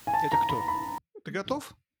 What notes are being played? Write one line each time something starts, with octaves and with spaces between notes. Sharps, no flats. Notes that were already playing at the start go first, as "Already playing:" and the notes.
G#5
A5
A#5
B5
B5